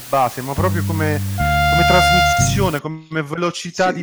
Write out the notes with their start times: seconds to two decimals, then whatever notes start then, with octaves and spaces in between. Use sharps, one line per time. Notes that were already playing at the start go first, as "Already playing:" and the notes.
0.58 G2
1.40 D2 F5
2.38 G1 C3 F#3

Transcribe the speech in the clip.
base, ma proprio come, come trasmissione, come velocità sì.